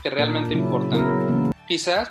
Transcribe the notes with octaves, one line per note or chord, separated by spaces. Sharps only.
A#2 A#3 D4 A#4
C#3 F#3 C#4 E4
C#3 F#3 B3 E4 A#4
C#3 E3 A#3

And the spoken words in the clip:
que realmente importan, quizás